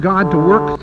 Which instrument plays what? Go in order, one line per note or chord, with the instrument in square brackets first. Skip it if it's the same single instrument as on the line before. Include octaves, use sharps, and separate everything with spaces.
[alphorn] D3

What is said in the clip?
God to work